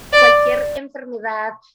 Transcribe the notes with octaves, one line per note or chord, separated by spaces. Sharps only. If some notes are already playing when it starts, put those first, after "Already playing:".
D5